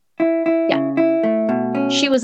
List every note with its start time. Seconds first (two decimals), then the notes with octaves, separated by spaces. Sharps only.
0.20 E4
0.46 E4
0.71 C#3
0.97 E4
1.23 A3
1.49 B2
1.75 C#4